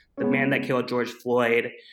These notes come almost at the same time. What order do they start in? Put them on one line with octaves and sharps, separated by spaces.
C#4 G#3 B3